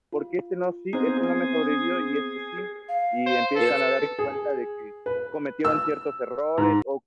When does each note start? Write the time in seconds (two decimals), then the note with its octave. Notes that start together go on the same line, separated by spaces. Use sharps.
0.13 F4
0.93 B3 C4 D#4 G#4 C5
1.23 G#4
2.89 F5
3.26 C5
3.56 A4 B4
4.19 G#4
5.06 B4
5.65 E6
6.58 G#2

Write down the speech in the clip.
¿por qué este no sí, este no me sobrevivió y este sí? Y empiezan a darse cuenta de que cometieron ciertos errores o